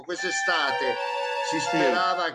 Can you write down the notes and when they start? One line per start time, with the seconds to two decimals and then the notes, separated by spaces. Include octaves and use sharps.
0.18 G5 A6
0.67 B4 C#5 A#5
0.99 A5
1.66 F5